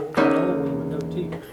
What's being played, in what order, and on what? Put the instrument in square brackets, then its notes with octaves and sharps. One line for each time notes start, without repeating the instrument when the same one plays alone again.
[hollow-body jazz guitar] E2 A#3 C#4 D#4 E5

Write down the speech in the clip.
An old one with no teeth.